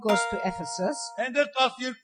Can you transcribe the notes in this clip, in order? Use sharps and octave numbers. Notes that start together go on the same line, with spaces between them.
A#4 F5